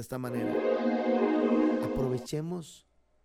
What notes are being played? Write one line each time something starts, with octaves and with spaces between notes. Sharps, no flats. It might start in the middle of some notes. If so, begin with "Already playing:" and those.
A#3 B3 D#4 F#4 G#4 C5